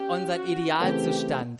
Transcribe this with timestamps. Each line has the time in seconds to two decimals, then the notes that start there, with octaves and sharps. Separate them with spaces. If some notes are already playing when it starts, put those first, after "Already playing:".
Already playing: C#4 G4
0.34 F#4
0.79 C#3 E3 A3 C4 E4 G4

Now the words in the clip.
unseren Idealzustand